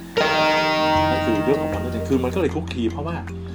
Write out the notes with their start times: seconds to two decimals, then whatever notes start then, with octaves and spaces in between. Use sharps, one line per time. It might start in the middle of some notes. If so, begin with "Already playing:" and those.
0.18 A#4 D#5